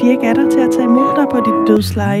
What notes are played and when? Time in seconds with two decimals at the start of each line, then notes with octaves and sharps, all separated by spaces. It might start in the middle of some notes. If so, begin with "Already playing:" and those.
Already playing: C#3 E4 A4 B4
0.18 A2 E3 B3
0.36 B4
0.46 A4
0.61 G#4
0.76 C#3 F#3 B3 G#4
0.90 F#4
1.21 D#4
1.33 A2 G#3 C#4 E4